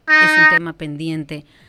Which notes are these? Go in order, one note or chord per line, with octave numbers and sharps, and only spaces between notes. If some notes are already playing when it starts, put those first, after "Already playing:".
D#4